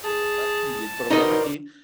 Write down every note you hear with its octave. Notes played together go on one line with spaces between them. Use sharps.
G#4 A5
B2 D#4 A#4 C5 D5 D#5